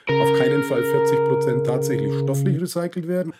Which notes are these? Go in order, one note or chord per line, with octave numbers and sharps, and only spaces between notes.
C#3 A#4